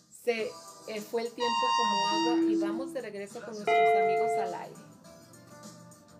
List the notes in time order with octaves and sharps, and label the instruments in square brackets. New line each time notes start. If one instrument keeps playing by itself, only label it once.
[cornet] A#5 [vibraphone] C6
[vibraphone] E4
[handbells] A4 F5